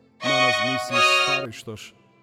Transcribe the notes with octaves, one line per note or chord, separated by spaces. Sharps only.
D#5 F#5 C#6
F#4 C#5 D#5 D#6 F6